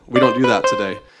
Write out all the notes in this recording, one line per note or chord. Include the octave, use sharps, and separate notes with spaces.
D5
C5
B4
C5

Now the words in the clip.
We don't do that today.